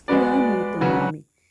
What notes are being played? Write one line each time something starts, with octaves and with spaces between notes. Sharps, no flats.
G#3 B3 F#4 B4 D5
C#3 F#3 C#4 F#4 B4